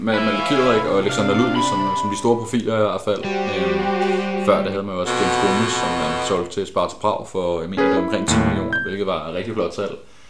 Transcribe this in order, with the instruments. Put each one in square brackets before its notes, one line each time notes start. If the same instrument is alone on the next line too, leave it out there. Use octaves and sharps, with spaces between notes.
[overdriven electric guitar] E4 B4 [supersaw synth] C#5 F5 G#5
[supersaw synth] C3 D4
[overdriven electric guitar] F5
B5
[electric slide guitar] G3 [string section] F#4 G4 C5
[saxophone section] F2 B2
[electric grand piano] C#4 G#4 A#4 B4
E4
D#2 A2
E4
G6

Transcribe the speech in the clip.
Malte Kilderik og Alexander Ludvig som, som de store profiler i hvert fald. Øhm, før der havde man jo også James Gomes, som man solgte til Sparta Prag for, jeg mener det var omkring 10 millioner, hvilket var et rigtig flot salg.